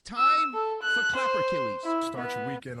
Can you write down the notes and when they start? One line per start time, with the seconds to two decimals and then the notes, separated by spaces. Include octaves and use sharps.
0.17 E6
0.53 A4
0.82 F#6
1.15 C5
1.84 E4
2.17 B3